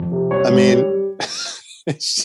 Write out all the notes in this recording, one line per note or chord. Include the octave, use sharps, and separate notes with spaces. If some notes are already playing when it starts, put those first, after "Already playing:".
Already playing: F2
C3
G3 C#5
G#2
G3
G3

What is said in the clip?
I mean,